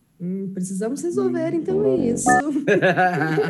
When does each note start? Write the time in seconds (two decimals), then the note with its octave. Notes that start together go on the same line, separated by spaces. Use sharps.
1.69 D#2
1.83 C3
1.98 F#1
2.26 C#2 F#5 D#6 A6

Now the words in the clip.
Hum, precisamos resolver, hum. então, isso.